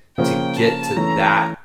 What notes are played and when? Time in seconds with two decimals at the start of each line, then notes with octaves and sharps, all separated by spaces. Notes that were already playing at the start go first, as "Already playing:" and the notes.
0.18 C#3 F3 A#3 C#4 F4 G5
0.57 A5
0.96 E3 A3 C#4 A#5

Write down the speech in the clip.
to get to that